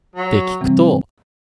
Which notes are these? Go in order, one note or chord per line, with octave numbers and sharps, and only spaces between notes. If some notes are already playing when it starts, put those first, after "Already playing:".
F#3
C3 E3 G3 C4